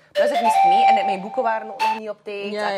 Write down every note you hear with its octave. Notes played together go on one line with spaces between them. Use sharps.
D5
F5
A5
G5
A5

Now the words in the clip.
Plus ik moest mee en mijn boeken waren ook nog niet op tijd.